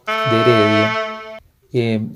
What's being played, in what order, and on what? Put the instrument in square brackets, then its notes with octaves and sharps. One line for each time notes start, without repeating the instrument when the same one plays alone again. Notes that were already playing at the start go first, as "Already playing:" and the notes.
[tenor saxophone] A3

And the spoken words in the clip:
de Heredia. Eh,